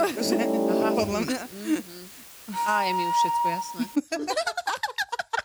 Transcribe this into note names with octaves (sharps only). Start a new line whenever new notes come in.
G3 A3 C#4 D#4 E4 G4
A#5